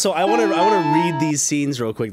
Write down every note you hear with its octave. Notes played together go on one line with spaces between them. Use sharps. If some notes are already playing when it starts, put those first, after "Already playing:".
G5
E4 G#5
A5
A#5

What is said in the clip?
so I want to I want to read these scenes real quick.